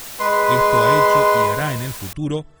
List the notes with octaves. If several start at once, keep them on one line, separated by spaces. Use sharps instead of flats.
G#3 B4 C6